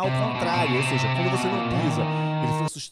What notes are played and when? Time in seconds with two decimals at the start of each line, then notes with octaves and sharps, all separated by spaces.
0.04 C3
0.23 B2
0.35 B2
0.41 A#2
0.53 B2
0.66 C#3
0.74 B2
0.78 C3
1.16 C3
1.34 B2
1.52 A#2
1.79 E3
1.90 D#3